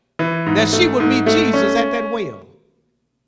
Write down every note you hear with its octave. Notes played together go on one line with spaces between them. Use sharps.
E3
G#2
A3
G#2
A3
C#4